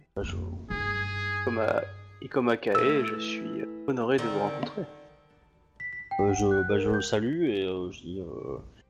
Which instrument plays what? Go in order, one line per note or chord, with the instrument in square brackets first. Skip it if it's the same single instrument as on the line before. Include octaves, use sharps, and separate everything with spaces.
[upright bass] F2 A#3
[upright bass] G2 D#4 [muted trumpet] G#4
[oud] E3 A3 [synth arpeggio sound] E6
[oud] D3 D#3 C4
[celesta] B6
B6
G5
F#5
F#6
A#4
G6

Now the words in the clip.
bah, je- Ikoma, Ikoma Kae, je suis euh, honoré de vous rencontrer. euh, je, bah, je le salue et euh, je dis